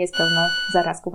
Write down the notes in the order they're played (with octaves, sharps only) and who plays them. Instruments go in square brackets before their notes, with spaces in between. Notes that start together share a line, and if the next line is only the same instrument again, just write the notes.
[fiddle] F#6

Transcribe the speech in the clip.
jest pełna zarazków